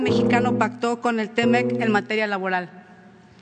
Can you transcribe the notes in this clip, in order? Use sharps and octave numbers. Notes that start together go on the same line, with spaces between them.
G#4
A#2 G#3 B3 A#4
B2 A#3 B4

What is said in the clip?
mexicano pactó con el TEMEC en materia laboral.